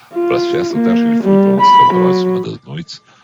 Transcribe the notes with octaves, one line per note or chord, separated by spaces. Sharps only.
F4
A#3
G3
B5
F#3